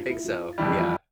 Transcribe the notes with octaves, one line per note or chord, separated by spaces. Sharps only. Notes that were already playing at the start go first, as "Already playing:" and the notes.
Already playing: F4
E4
F4
F2 E3 G3
F4